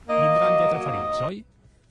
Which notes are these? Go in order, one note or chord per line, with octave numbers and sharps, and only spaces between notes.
A#3 D#5
A#3
F#3
A#3
F#3 D#5
G#2